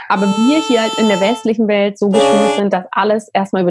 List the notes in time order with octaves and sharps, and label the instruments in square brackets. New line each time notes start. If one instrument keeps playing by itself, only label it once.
[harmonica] A4
[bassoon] C#3 [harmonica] D4 G#4